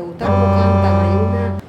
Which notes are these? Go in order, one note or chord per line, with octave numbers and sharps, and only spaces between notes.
F#2 G3